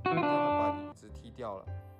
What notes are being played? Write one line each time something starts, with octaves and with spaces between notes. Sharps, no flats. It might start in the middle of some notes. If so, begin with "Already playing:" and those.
F#4
E3
F4
D4